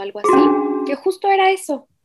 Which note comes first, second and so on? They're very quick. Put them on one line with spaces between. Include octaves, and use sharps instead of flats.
G#4 F#4 C#4 D4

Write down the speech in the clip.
algo así, que justo era eso,